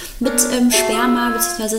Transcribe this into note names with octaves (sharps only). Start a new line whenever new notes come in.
B3 C#4 D4 A#4
F#4 G#4 E5 A5 C7
F4 E6
G#6